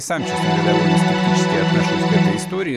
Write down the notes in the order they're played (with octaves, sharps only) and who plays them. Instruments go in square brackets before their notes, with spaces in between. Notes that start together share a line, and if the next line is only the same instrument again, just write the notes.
[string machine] E3 F#3 F#5 A5 B5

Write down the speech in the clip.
сам, честно говоря, довольно скептически отношусь к этой истории,